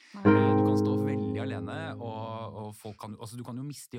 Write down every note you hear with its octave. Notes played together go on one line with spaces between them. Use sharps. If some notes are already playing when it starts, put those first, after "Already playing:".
G#2 C4 A#4 G5